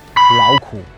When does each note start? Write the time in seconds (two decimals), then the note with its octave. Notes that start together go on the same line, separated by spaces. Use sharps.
0.17 B5